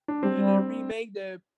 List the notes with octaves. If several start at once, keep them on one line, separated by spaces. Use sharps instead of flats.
D4
G3 C4
G3